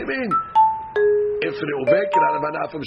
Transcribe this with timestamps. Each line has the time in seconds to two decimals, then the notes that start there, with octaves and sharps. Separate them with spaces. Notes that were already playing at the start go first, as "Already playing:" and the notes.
0.31 E6
0.55 A5
0.96 G#4
1.87 D5
2.14 A#5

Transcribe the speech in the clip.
do you mean? If Reuven can have an from